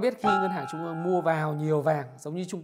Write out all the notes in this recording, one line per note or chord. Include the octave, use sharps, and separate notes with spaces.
G5 G#5 E6 F6